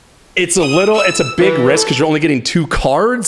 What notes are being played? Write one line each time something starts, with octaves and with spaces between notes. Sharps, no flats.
D#6
E6
E3
A4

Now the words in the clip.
It's a little, it's a big risk because you're only getting two cards.